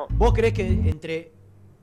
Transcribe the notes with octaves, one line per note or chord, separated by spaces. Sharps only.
A1
G#2
F1
F2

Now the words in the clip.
¿vos creés que entre,